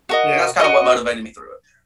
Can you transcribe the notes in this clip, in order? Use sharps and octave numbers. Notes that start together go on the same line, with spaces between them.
F#4 A#4 D#5
F#4 A#4 D#5